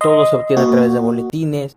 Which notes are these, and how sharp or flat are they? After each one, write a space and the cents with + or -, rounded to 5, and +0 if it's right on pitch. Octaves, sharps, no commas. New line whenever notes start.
D#5 +0 C6 -15
A#3 +0 F#4 +0